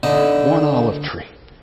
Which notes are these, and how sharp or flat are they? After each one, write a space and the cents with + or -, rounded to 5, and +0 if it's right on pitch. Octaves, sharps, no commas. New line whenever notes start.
D3 -15 D#4 +0 B4 +0